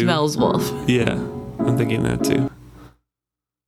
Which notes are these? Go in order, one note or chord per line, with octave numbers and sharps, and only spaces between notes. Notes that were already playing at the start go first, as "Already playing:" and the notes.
C#2 B2 F#3
C#2 B2 F#3
C#3 G#3 C#4 E4
C#3 G#3 C#4 E4